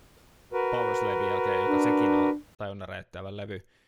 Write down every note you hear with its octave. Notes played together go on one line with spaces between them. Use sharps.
F#4 A#4 B4
D4